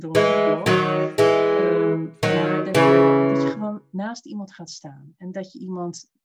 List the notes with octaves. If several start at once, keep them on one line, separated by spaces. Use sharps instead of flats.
E3 G#3
D#3 F#3
E3 G#3
D#3 F#3
C#3 E3